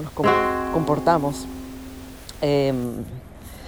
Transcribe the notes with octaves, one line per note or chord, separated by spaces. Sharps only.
G#3 C4 F#4